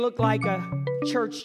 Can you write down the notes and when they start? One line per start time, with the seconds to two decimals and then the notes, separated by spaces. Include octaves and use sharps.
0.19 B2 C#4
0.41 F3 D6 C#7
0.72 C#3
0.87 B4
1.02 D4